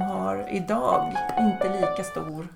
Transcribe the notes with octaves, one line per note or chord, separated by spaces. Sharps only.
F#5
F#5
G#5
F#5
D5
D5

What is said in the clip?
har idag inte lika stor